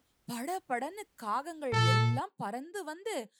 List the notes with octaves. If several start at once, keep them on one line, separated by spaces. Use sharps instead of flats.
A#2 A4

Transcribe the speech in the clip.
படபடன்னு காகங்கள் எல்லாம் பறந்து வந்து